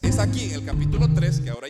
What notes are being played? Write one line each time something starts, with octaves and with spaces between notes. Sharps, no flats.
G#2 C4
D3
C3 D#3